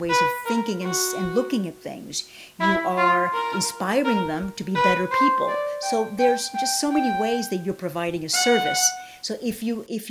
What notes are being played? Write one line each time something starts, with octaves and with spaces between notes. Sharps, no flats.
B4
A#4
F#4
E4
F4
A#4
A#4
B4
C5
D5
G5
G5
G5
G5
F#5